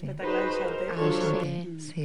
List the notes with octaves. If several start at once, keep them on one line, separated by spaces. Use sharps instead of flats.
D#4 F#4 G#4 B4 C5
A#4 C5
F3 F#3 D4 F4 A4 C#5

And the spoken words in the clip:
l'espectacle d'Enchanté. Ah, Enchanté, Sí, sí.